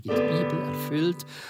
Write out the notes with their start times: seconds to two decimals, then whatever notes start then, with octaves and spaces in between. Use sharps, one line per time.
0.08 D3 B3 G4 A4 D5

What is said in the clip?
die Bibel erfüllt